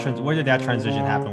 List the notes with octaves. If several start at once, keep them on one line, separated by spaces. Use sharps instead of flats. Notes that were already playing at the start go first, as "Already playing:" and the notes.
Already playing: A#2
C3
C#3